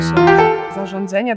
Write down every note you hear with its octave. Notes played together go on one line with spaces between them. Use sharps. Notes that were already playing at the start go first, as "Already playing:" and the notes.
Already playing: E2 E3
F4
G4
A4